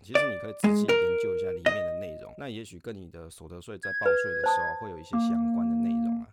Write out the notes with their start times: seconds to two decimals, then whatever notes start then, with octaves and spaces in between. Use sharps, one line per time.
0.15 D5
0.64 G#3
0.89 A#4
1.66 D#5
3.83 G#6
4.06 B4
4.44 C5 A5 D#6
5.13 A#3 D6